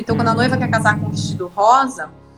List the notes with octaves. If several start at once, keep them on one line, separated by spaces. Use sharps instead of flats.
A1 G#2 D3